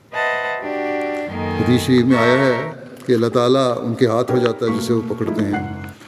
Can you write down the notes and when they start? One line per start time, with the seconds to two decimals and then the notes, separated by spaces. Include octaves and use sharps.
0.12 B4 C5 D#5 E5 F#5 A5
0.60 D4 F#4 G4
1.29 F#2 D#3 A#3 A4 D#5 G#5
2.10 A4 A#4 E5 A#5 C6 C#6
3.32 G#4
4.29 D#4 G4 G#4 A#4 B4 C#5
4.67 B2 A3 A#3 C#6 B6
5.25 F3 G#3 A3 D#4 E4
5.52 F#1 G#2 F#5 F#6 C7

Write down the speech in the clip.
حدیث شریف میں آیا ہے کہ اللہ تعالیٰ ان کے ہاتھ ہو جاتا ہے جسے وہ پکڑتے ہیں،